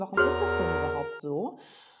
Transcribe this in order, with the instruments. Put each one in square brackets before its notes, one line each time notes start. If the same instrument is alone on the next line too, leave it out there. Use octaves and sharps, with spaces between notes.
[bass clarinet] E2 [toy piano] F#4 G#4 C#5 [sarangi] A#4 [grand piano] F6